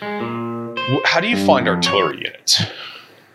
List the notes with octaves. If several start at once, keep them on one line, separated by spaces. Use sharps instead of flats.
G#3
A#2
C5
G2
F2
C#5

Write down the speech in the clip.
wh- how do you find artillery units?